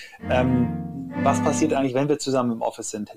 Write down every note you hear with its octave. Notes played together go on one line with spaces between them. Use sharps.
F2 D#3 A#3
G#2 F3 B3 D4